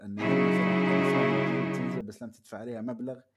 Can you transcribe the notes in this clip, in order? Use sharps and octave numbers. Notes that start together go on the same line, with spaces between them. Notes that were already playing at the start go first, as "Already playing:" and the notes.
C#3 F#3 D#4 E4 G#4